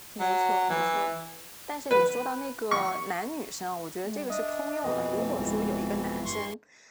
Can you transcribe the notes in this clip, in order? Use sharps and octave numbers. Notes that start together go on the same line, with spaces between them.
F#3
E3
B4
C#6
D4 D#5 E5 D#6
F2 B2 E3 B4 D#5
G1 G#3 E4
G2 C6 C#6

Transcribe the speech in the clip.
没错，没错。但是你说到那个男女生啊，我觉得这个是通用的。如果说有一个男生